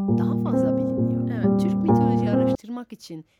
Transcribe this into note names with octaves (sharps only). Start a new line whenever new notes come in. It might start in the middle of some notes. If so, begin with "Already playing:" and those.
Already playing: G3
A#2
C4
A#2
G3
A#2
C4